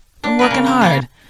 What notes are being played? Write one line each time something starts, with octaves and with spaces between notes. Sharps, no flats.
D4
A#3 A#4 B4
C#3
A#3
C#3 A#3 F4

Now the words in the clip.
Been working hard.